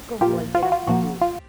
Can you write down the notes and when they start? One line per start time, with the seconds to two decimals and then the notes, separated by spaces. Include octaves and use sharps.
0.21 A#2 F3 A#3 F4 G4
0.55 F4
0.63 F#4
0.72 F4
0.87 A#2 F3 A#3 F#4
1.21 F4